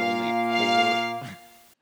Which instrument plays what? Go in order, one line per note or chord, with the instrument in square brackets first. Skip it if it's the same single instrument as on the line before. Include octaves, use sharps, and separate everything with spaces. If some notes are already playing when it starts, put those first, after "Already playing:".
Already playing: [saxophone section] A#2 A#3 F4 [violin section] F5
[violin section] F5